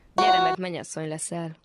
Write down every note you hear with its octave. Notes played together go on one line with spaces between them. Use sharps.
F#4